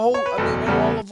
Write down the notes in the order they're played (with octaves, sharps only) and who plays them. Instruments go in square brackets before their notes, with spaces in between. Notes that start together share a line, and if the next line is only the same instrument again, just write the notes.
[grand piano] C#5
B4
F#1 E2 B2 A4
E2 C#3 G3 B3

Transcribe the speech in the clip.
whole. I mean, out of all of